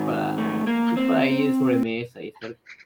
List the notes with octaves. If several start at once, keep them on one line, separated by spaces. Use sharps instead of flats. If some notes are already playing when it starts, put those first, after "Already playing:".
Already playing: G#2 D#3
A3
A#3
C4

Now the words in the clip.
Para, pues, para ir sobre mesa y estar